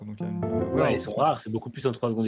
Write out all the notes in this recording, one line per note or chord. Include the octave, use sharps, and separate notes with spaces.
F3
E2 G2 A#3 F4 A4 E5
F2 C4 E4 F#4 C5